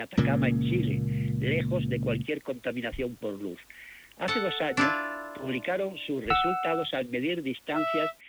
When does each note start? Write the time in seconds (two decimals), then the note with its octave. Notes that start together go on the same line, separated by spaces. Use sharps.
0.17 C#2 A#2 C#3 A#3
4.28 A4 F#5
4.77 D4 E4 F4
6.30 F#5 E6
7.75 E5